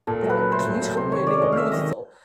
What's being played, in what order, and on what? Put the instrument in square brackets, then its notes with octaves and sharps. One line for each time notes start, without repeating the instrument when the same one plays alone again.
[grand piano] A#2 [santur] A4
[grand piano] F#3
[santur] B4
[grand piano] C#4
[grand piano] A3 [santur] C5
[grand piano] A#2
[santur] C5
[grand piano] F#3
[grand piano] C3 [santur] C5
[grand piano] D#3 [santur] C#5
[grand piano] C#4 [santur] D5
[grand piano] G#3 [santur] D#5
[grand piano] C3 [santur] E5 F5
[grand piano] D#3 [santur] D#5